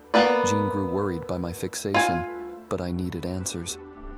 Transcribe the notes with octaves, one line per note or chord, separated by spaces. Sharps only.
A#3 B3 B4 D5
F4 G#5